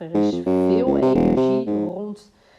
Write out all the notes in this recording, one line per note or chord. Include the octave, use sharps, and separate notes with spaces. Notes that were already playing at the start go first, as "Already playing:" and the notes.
G#2
F2
F#2
C#2
C3
E1
C3
G#2